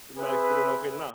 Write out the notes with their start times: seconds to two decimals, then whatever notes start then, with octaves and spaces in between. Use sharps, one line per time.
0.16 C4 G#4 B4 E5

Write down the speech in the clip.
Märkte du någon skillnad?